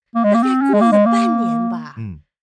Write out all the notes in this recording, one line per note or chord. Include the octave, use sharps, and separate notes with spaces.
A#3
G#3
A#3
C4
C#4
G#3
A#3
G#3
A#3